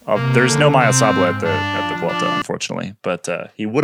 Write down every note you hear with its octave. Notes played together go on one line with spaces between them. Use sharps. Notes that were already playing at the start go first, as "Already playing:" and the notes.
C3 A#3
D3
C3 C4
G#2
G2 D4
F3
D4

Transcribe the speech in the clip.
Uh, there's no Maya Sabla at the at the Vuelta, unfortunately, but uh, he would